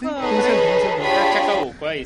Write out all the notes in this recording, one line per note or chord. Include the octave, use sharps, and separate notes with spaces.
D#4 G#4 A4 B4 C#5
D4 F4 G4 G#4 C#5 B5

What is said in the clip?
Sí, en el centro, en el centro. Pero es Chacabuco ahí.